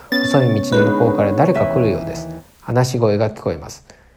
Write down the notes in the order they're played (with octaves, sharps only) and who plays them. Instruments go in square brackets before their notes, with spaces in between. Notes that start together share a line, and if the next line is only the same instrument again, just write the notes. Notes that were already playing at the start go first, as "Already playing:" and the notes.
[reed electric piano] B3 C#4 [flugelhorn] C#5 [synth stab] A6
[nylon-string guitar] D3 G#3 D#4 [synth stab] B4
[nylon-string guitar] D#2 E3 E5